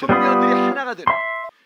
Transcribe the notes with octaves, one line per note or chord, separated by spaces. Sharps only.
G3 B3 F4 B5 D#6
E5 C6